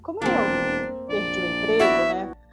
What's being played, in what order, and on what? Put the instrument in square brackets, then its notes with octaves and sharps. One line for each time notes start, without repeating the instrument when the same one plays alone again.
[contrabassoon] E1 [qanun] A#3 C4 [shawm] D4
[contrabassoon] A#1 [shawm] D5
[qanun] B3 E4 F#4 [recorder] E5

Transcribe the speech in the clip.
como eu perdi o emprego, né?